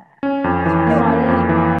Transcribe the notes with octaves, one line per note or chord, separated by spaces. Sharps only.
C#4
F2
E3
A#3
C#4
F2
E3